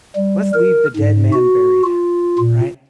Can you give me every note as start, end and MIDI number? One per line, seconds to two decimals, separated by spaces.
0.16 0.51 55
0.53 0.85 70
0.96 1.29 44
1.33 1.83 66
1.84 2.38 65
2.38 2.60 46